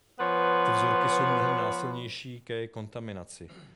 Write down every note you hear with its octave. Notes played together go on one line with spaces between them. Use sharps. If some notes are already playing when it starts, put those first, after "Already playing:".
F3 B3 B4 C#5